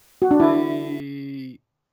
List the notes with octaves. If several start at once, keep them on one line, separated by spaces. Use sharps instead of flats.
F#4
D4
E4